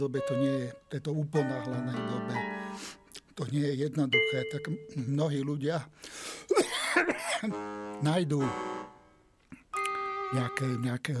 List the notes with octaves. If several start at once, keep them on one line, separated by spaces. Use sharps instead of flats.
C#5
D4 D#5 G5
C3
G3 A3
G#5 A#5 B5
A4 C7 F#7
G#2
G#2 B2 F#3 G3 F#4
G4 D#6 C7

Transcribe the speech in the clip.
dobe to nie je, v tejto uponáhlanej dobe, to nie je jednoduché, tak mnohí ľudia nájdú nejaké, nejaké